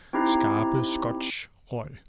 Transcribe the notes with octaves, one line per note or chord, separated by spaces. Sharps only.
C4 D#4 E4 G4 A#5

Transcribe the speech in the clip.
skarpe scotch røg.